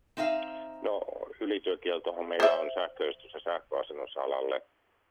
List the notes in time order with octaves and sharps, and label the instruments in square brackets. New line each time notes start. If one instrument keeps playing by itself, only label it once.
[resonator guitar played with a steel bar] C4 D#4 E5 F5
[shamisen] C5 E5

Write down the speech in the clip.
No ylityökieltohan meillä on sähköistys- ja sähköasennusalalle